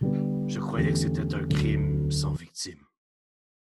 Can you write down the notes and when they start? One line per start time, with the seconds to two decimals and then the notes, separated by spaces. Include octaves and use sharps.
0.01 D3 G3 B3
0.76 E2 D3 A3 C#4 G4
1.49 D2 D3 F#3 A3 D4